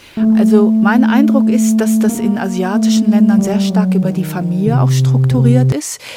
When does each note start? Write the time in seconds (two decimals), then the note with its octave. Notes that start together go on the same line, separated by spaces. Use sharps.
0.17 A3
2.09 A#3
2.74 A3
3.39 G3
3.70 F#3
4.02 D#3
4.66 C3
5.31 C3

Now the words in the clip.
Also mein Eindruck ist, dass das in asiatischen Ländern sehr stark über die Familie auch strukturiert ist.